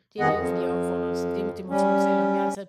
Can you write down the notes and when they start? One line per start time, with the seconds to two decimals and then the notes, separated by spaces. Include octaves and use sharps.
0.20 F2 D#3 B3 G#4 D#5 F#5
0.34 F2
1.70 G3 C#4